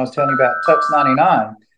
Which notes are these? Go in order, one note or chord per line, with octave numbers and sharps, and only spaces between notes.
E6
F#6
G6
D6
D6
E6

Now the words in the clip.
was telling you about, Tux 99,